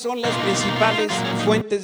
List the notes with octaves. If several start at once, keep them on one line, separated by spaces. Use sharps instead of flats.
B2 A#3 D#4
F4
D#4
F4
D#4
F4
D#4
F4
D#4
F4
D#4
A#2 F#3 A#3 F4
C#4
D#4